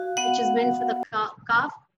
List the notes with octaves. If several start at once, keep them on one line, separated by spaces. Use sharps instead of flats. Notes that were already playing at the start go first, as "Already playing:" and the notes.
Already playing: F#4 F5
B3 F#5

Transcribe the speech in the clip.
which is meant for the calf,